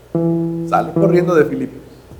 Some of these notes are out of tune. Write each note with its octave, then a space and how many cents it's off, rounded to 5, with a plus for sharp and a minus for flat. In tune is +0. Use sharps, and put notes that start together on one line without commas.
E3 +20
E3 +10